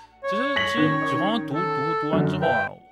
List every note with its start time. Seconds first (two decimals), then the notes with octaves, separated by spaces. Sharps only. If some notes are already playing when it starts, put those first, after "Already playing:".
0.24 C#5
0.56 A#6 B6 F#7
0.77 D#3 C#4
1.55 A4
2.13 F#2 D3
2.42 B4 E5 F5 G5